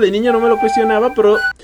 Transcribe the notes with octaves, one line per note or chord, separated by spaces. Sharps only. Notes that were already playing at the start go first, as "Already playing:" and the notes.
G5
F#6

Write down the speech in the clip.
De niño no me lo cuestionaba, pero